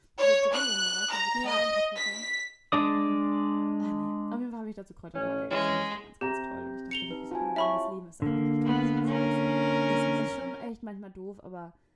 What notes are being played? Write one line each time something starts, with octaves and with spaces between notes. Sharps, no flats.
C#5
F#6
A#5
D#5
B6
G#3 D4 D5 D#6
A1 C#4
E3 G#3 C#4
C3 G4 A#5 G6
C#7 F7 G7
D#4 B4
F3 F4 F#4 G#5
E4 C#5 E5 B5 C#6
D3 A#3
B3
C#4 A#4